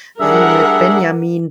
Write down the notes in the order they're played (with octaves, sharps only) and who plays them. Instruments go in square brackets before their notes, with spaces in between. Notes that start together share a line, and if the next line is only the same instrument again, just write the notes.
[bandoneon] G3 D4 G#4 [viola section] A#4 F#5 [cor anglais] E5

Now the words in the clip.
wie mit Benjamin,